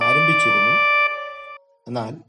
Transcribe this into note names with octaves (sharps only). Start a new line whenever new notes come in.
D5